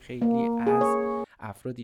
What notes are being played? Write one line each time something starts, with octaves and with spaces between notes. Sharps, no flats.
A#3
G#4
C#5